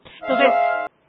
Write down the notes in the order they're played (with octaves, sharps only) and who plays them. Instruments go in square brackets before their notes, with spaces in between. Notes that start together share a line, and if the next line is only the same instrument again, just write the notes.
[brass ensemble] D#4 G#4 C5 E5 F5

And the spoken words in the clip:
Entonces,